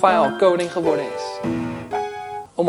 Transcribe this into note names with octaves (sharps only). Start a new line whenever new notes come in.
A3 D#5 A5
F4 G6
G4 A4 B4 D5
B1 E2 A2
G#4 F#5 G#5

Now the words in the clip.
hij al koning geworden is. Om